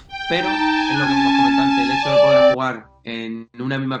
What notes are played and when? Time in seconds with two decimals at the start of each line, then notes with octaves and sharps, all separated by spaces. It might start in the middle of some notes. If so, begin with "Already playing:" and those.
0.08 G5
0.41 D#4 A5
0.57 D#4
0.73 G#5
0.83 D#4
0.94 D4
1.05 C#4 A5
1.68 G#5
2.01 D5
2.33 C4